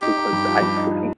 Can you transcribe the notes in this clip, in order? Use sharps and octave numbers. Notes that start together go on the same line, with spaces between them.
D#4 G4
D#4
G2
F3
G2
D#4
F3